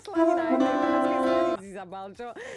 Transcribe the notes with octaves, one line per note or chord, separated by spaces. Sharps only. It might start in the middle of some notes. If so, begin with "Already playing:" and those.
E4 F4
F4
E4
C4
C4 D4
E4
F4
E4
F4